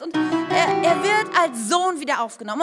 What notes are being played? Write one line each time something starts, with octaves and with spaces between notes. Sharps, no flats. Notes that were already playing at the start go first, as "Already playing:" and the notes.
B2 F#3 D#4
E4
A2 E3 G3 F#4
G4
G2 E3 G3 F#4